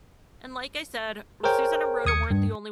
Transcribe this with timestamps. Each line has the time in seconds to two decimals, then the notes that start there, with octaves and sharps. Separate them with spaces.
1.44 G#4 A#4 C5 C#5 G5
2.06 D#2 D#6 G#6 C#7
2.31 G2